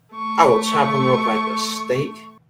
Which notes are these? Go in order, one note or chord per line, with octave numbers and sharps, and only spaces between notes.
A3 C#6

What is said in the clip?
I will chop him up like a steak